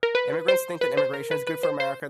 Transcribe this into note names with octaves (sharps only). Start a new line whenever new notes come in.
A#4
B4
C5
B4
C5
A#4
B4
B4
C5
C5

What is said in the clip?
Immigrants think that immigration is good for America.